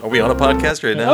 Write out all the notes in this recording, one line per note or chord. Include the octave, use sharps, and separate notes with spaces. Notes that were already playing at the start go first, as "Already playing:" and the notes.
C2 A#2 F3 C4 A#4
A4